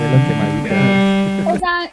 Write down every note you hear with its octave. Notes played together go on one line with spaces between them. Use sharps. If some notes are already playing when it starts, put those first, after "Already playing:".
Already playing: D3
G3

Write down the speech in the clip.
ve lo quemadito. O sea,